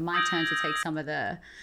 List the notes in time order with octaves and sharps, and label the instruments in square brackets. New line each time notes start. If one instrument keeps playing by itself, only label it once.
[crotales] D#6 E6 G6 G#6 A#6 D7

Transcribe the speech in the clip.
My turn to take some of the